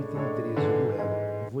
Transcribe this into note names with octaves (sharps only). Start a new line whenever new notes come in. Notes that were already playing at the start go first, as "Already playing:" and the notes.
Already playing: A2 G#3 D4 A4 C#5
A2 G#3 D4 A4 C#5
G#2 D3 E3 G#3
G#2 E3 G#3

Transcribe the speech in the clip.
item 13, o duelo. Eu vou